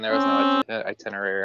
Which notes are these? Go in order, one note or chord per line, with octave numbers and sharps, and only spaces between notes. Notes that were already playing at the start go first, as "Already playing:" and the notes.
C4 C#4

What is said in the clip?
There was no itinerary.